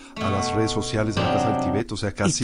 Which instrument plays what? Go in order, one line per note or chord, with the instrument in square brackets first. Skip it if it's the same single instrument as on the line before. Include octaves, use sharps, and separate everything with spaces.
[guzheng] B2 A3
C3 F3 F#3 C4 D4 D#4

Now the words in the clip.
a las redes sociales de la Casa del Tibet, o sea, Y casi...